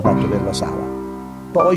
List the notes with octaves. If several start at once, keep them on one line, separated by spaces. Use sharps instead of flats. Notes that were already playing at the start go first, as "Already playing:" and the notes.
C2 C3 G3 C6
D6